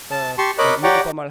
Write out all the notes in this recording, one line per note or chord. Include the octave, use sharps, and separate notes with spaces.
A5
G4 A5 C6 C#6
A#4 C#5 D#5 B5 D6 F#6
G4 C#5 D5 F#5 G5 A#5